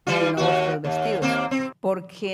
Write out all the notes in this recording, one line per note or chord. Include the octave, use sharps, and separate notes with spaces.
E3 G3 F4
D#2 F#4
D#2
D#2 A#3 C4
C4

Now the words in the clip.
y no vuestros vestidos? Porque